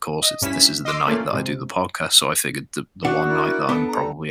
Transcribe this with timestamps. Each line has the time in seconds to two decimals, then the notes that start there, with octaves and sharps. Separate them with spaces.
0.23 D#5
0.42 G2 C#4 E4 B6 E7
0.85 D#5 C6 D6 E6
1.06 A3 A#3 C#4 F4 D5
1.33 G#2 C3
3.05 D4 F#4 F#5
3.27 E4 A#4 D5
3.69 B3 D4 A4
3.88 E2 G3 A4 A#5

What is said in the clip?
course it's this is the night that I do the podcast. So I figured the, the one night that I'm probably